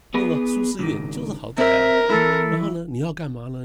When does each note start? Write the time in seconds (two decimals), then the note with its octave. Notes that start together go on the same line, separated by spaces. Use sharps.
0.14 B3 G#4 B4
0.79 C#2 G#2 D#3
1.58 C4 A#4 E5
2.10 E3 E4 A4